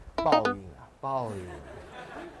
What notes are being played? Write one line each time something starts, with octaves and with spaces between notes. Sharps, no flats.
E4
D#4
B3